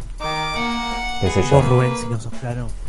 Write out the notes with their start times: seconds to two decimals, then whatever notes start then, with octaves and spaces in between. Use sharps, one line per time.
0.21 D#3 D6
0.56 A#3 F#5
1.25 B3 G#4
1.61 A#3 B4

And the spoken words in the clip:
qué sé yo, Vos, Rubén, si no sos claro.